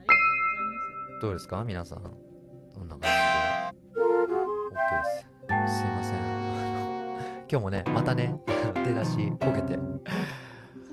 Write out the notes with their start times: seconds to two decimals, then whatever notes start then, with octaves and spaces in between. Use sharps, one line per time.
0.09 E6 C7 D#7
3.03 F3 A#3 C4 E5 G5
3.95 F4 A4 A#4 F6
4.27 F4 F#4 G#4
4.45 G#4 C6
4.75 E5 G5 C6 G6
5.03 D5 F5
5.49 G#2 A#3 F#4 G5 A5 A6
7.86 D3 F3 B3 D#4 F#4 B4
8.47 D#4 F4 G4 A#4 C#5 D5
8.76 C4 F4 G4 F5
9.02 B2 D#3 F3
9.41 C#2 F#2 C3 C#4 E5
10.12 F#3 G#3 B3